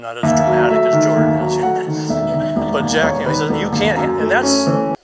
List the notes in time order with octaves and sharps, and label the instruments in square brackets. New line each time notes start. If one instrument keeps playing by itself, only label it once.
[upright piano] D#2 E5
F#3
A3 E5
D#3
D#2
F#3
A3 F#5
D#3
E1 E5
D#3
E1
D#2
E1 C#5
D#3 B4
E1 A4
D#2
F#2
A3
C#4
E3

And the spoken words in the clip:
not as dramatic as Jordan is, you know. But Jack, you know, he says, You can't, and that's